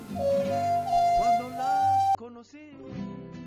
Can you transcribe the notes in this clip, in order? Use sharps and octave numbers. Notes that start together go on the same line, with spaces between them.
F5
C#5
F5
G5
F5
G5